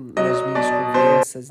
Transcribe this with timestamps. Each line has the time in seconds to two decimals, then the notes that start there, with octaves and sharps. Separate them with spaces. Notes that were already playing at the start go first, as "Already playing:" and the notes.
0.17 F#3 D#5
0.55 B2 D5
0.94 B2 C5